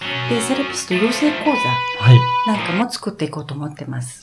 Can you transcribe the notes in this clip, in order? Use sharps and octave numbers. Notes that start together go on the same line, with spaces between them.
F#3 C#4
F3 A3
B4
A#2 F3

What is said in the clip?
で、セラピスト養成講座はい。なんかも作っていこうと思ってます。